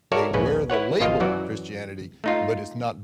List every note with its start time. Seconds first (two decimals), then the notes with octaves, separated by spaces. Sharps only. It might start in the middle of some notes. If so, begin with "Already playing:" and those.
0.12 F#4 A4 A#4 C#5 D5 E5
0.33 A#1 D#2 C#3 C#4 B4
0.70 E4 B4 C#5 F#5
1.00 G#1 B2 F4 D#5 F5
1.20 F#2 E3 F#3 F#4 D5
2.24 A3 D#4 F4